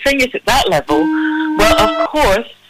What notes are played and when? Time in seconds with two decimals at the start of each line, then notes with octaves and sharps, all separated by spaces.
0.88 D#4
1.62 E5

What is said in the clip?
seeing it at that level, well, of course,